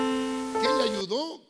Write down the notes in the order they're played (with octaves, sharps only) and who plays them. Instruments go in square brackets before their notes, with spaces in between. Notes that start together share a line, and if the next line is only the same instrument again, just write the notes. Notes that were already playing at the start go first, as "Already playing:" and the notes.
Already playing: [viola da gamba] C4 [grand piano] A4
[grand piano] A4
C5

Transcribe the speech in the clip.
¿Qué le ayudó?